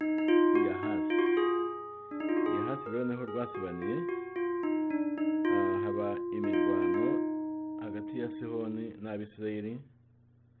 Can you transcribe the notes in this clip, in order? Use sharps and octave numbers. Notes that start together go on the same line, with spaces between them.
D#4
D#4
F4
F#4
D#4
F4
F#4
F4
G#4
D4
D#4
F4
F#4
G#4
A#4
G#4
F#4
F4
F#4
F4
D#4
D4
D#4
F4
D#4
F4
F4
D#4